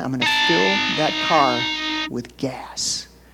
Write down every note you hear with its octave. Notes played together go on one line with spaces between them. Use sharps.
D#4 A5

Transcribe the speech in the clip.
I'm going to fill that car with gas.